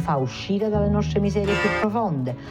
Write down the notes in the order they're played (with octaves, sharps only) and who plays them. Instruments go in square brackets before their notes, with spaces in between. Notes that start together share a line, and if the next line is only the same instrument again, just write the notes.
[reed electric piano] D#2
[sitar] G2 F3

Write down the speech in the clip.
fa uscire dalle nostre miserie più profonde.